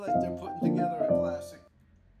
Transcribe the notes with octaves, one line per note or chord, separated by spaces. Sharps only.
F5
F2 D#5
G5
D3 F3 A#3
F5
D#5
F2 D5